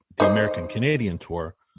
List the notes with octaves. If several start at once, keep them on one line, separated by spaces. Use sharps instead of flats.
D#4 C5 D#5